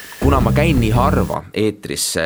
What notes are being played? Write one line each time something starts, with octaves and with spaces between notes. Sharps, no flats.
G1 D#2
C2 G3
E1 B1
A1 F#2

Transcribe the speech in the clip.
kuna ma käin nii harva eetris